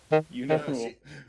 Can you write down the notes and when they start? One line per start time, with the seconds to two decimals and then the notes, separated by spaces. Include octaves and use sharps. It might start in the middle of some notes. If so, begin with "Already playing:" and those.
0.12 D#3
0.49 D#3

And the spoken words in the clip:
You know. No, see-